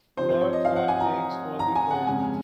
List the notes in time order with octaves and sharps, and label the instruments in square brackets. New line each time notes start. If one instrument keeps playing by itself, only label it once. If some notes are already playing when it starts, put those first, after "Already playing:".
[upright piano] C3 F3 C4 C5
C5
C#5
D#5
F5
F#5
G#5
A#5
A#5
G#5
F#5
F2 C#3 G#3 C#4 G#5